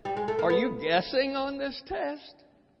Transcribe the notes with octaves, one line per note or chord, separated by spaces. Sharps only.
G3
G#3
A3
A#3
B3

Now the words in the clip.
are you guessing on this test?